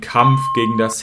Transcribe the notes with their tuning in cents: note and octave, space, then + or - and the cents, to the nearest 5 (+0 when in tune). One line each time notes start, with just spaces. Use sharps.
C6 +35